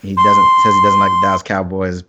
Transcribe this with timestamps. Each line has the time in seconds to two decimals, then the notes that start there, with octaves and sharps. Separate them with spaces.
0.17 C6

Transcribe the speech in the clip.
He doesn't says he doesn't like the Dallas Cowboys.